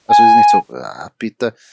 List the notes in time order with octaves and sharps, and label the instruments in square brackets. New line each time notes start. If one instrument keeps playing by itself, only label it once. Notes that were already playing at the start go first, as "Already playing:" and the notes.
[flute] G#5